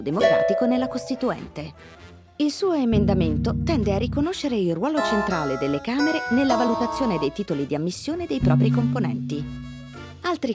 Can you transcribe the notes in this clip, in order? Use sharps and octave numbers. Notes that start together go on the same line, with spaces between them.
B4 C#5 D5 E5
C#2 G2 D#3 A#3
G#3 F4 E5 A5
C#4 E5
B4 F#5
A3 D#4 E4
C#3 B3